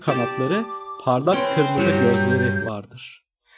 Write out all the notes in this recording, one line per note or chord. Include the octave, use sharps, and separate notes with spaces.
G4 D5 A5 D6
C#4 B4 G5 C6
G2 F#3 F#4 G4 G6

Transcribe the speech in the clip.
kanatları, parlak kırmızı gözleri vardır.